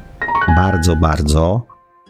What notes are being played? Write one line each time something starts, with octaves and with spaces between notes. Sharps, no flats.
A#6
A#5
C#6
F#6
G#5